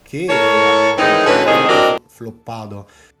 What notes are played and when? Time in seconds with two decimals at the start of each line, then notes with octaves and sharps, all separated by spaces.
0.29 A2 A4 A#4 C#5
0.98 D#3 E3 G#3 C4 D#4
1.26 D3 E3 F#3 C#4 B4
1.46 A2 C3 D#3 G#3 C4 G#4
1.69 F#3 C4 D4 G4 A#4 D#5